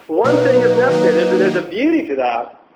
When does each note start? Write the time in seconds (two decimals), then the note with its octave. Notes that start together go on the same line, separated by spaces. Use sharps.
0.16 A#4
0.24 B2 F#3 A#3 D#4 B4
0.89 D#3 F#3 A#3 D#4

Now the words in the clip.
One thing is necessary. There's a, there's a beauty to that.